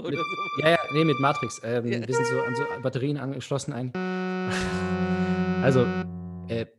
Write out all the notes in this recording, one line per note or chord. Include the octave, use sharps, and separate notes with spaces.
D6
A#4
F#3
F#2 F3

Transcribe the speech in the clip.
oder Mit, so. ja, ja, nee, mit Matrix. Ähm, Ja. Wir sind so an so Batterien angeschlossen ein. Also, äh,